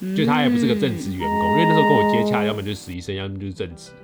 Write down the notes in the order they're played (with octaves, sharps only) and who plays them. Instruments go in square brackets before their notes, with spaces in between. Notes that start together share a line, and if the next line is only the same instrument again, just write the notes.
[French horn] G#3 [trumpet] A#5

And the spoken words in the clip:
就他也不是个正职员工，因为那时候跟我接洽，要么就是实习生，要么就是正职。